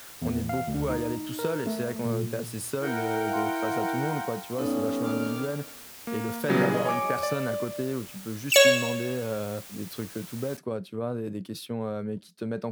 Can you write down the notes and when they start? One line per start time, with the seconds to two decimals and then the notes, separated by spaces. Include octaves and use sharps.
0.22 E2
0.49 F5
0.67 D2
0.89 D#4
1.39 A#4
1.67 A3
2.05 A#2
2.82 E4 A#4 F#5 G5
3.29 F5 C6
4.59 G2 B3 C#4 D#4 A4
5.03 D#3 D6 F6
6.07 A#3
6.49 C#3 E3 F#3 G3 B3 C#4
6.71 G#4 D#5
6.85 C#5 G#5 D6
7.23 D5
8.52 C#5 C#7 E7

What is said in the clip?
on est beaucoup à y aller tout seul et c'est vrai qu'on t'es assez seul de, face à tout le monde quoi tu vois. C'est vachement individuel et le fait d'avoir une personne à côté où tu peux juste lui demander euh, des trucs tout bêtes, quoi, tu vois, des, questions, euh, mais qui te mettent en